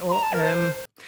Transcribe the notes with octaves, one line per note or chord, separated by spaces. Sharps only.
C6
A#5
A5
A#4
C5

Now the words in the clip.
Og ehm,